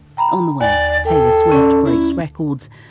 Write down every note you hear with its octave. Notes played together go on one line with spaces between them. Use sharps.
G5 A#5 B5
D#2 D5 G#5
A4 G5
C#4 D5
E4